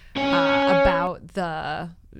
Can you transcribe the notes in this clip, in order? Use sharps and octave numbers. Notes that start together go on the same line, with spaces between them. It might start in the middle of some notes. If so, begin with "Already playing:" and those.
C#4 C#5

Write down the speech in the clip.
uh, about the